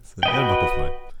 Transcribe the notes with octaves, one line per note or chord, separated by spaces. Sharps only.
F#4 B4 D#5 G5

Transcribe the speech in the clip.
Ja, dann mach das mal.